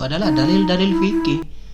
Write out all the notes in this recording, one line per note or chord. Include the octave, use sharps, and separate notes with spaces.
D#4
E4
E4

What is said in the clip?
adalah dalil-dalil fikih.